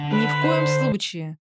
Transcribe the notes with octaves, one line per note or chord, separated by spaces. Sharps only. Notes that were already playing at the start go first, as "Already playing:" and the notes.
Already playing: D3
B4
C5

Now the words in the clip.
Ни в коем случае.